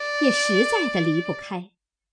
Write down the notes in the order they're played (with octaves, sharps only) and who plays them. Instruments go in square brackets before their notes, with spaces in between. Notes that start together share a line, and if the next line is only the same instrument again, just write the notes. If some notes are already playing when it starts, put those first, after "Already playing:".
Already playing: [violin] D5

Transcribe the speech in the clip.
也实在的离不开。”